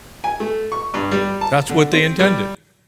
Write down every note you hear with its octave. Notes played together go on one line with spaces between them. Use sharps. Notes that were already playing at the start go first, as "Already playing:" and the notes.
G#5
A3
C#6
G2
G3
A5
D3
C4
G3